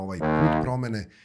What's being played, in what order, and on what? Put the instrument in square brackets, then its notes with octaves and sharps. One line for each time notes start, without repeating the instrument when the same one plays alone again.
[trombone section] D#2